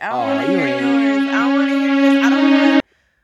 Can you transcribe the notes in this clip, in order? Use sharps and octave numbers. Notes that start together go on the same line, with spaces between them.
C#4
C#4
D#4